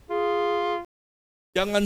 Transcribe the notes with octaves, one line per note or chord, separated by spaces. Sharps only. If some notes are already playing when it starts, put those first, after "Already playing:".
F4 G#4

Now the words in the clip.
Jangan